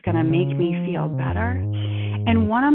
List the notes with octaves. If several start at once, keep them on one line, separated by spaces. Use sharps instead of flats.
G#2
A#2
C3
C#3
F3
D#3
C3
F2
F#2
G#2
F#2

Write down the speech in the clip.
going to make me feel better. And one of